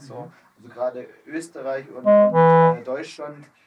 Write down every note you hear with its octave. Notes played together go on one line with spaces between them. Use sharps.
G#3
E3